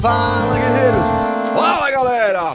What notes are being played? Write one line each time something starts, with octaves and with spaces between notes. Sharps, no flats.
A3 A#3 C4 D4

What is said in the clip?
Fala, guerreiros! Fala galera!